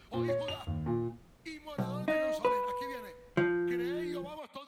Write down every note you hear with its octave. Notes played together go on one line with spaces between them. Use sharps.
A#2
C#5
F7
D#2
A#2
B1
D#4
B4
F3